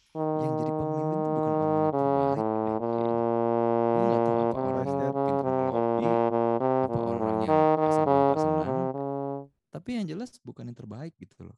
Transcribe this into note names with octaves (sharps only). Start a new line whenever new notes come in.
D#3
C#3
A2
A#2
C3
C#3
C#3
C3
A#2
A#2
A#2
C3
A#2
A2
D#3
D#3
C#3
D#3
C3
C#3